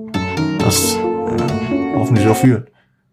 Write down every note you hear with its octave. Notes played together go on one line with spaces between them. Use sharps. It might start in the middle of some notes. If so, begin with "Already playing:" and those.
Already playing: A3
F#2 A4
D#3 A#4
F#2 A4
A#3
F4
A#3
A4
A3 F#4
C#4
C#4
C4 F#4